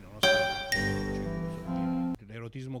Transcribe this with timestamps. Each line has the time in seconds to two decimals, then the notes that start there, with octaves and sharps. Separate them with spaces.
0.23 C#5 G5
0.72 G1 B3 A#6
1.23 E3
1.64 F3 C4